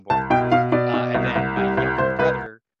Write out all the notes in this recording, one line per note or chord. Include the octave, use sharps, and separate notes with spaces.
C2 A5
B2 G5
B2 F5
B2 D5
B2
C2
C2
G3
C2
C2 C5
C2 B4